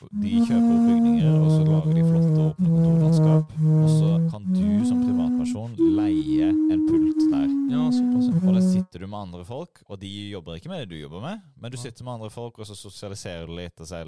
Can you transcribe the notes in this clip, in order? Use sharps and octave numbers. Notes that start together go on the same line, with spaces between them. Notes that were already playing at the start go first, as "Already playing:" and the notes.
G#3
A#3
A#3
D#3
D#3
E3
D#3
F#3
E3
D#3
E3
D#3
D#3
E3
F#3
G#3
B3
E4
D#4
D#4
E4
D#4
D#4
C#4
B3
E3
F#3